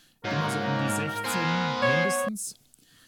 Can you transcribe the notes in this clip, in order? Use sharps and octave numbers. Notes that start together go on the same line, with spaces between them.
G#2 F#3 A#3 A#4
B3 C5 G#5
C#5